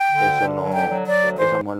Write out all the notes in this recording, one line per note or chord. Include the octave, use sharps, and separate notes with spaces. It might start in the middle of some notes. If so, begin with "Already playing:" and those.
Already playing: G5
D3
D2
D3
F#3
D3 G5
F#3
F#3 D5
D2
E3 C5